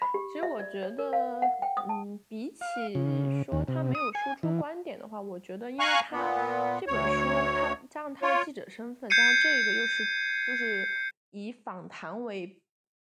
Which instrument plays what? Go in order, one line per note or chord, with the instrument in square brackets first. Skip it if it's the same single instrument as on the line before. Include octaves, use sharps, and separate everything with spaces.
[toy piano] B5
G4
E5
D5
C#5
A#4
F5
F#5
G5
D#6
A5
[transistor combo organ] F5
C#3
D#2
C3
D#6
G#5
E3
[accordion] F5 G#5 A#5 C#6 F#6
A#2 B3
D2 C#5
F4 C#5
[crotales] G6 G#6 C7 C#7 D#7